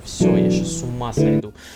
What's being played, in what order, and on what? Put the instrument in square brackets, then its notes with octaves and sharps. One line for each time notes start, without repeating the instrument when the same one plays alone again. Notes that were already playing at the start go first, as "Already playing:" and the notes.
[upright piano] B2 F#3 D4 A4 [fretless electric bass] E3
[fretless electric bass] D3 [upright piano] A3 E4 B4